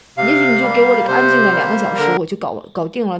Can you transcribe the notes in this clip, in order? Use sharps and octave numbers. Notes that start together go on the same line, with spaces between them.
C3 F5
G3 A#3
C3 C5
G3 A#3
D3 A#4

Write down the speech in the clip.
也许你就给我安静的两个小时，我就搞搞定了。